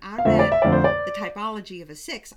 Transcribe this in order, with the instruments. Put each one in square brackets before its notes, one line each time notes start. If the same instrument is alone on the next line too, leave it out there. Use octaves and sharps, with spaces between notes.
[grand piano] F5
F2 D3 F3 A3 E5
D5
E5
F2 D3 F3 A3 D5
C5
D5